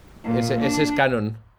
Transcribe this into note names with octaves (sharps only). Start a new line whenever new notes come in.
A#2
D4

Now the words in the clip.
Ese, ese es canon.